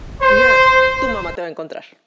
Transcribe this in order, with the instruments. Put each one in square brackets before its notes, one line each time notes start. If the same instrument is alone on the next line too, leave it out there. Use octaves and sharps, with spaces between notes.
[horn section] C5